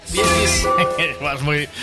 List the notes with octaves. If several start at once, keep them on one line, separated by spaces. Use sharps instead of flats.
F4 G#4 C5 G5
F4 G#4 C5 G5